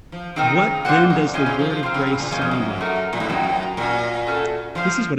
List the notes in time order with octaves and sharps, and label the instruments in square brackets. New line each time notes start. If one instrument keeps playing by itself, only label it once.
[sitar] F3
[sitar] D#3 [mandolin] C4 D#4 A#4
[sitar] C#3
[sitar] A#2 [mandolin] A#3 F4 C5 F#5
[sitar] A2
A#2
C3
[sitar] C3 [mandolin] C#4 F4 C5 D#5
[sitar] C#3
F3
F3
[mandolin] C4 F4 A#4 F5
[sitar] C#3
C#3
A#2
[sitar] F#2 [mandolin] C#4 F4 C5 D#5
[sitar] F2
F#2
[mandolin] A3 D#4 F#4 A#4
[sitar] A#2
A2
[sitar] F#2 [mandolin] C4 D#4 F#4
[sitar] A#2 [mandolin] C#4 F#4 A#4
[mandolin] A3 C#4 F#4 A4
[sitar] F3 [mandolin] F4 C5 F5